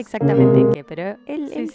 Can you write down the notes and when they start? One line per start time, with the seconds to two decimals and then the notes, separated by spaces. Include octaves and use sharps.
0.21 C#3 A#3
0.36 C3
0.42 G#3
0.52 C3